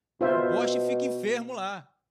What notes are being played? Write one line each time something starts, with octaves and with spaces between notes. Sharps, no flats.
B2 F4 C5 E5